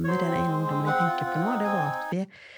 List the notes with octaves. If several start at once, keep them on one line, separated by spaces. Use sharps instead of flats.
C#5
F#3 C5
C4
G#3
C4
C4 F#5
F4
C4
D#4
C4 G#5
D#4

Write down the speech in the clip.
med den ene ungdommen jeg tenker på nå, det var at vi,